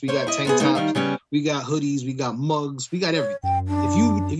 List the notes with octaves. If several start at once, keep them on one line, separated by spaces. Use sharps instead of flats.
A#3 C5 C#5
E4 D#5
C3 B3 G#4
C#3 A#3 B3 D#4
D#3 G3 F5
C#3 G3 B3 C#4
C#5
F#2 G5
D4